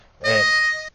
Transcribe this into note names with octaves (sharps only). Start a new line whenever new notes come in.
D#5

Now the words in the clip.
呃，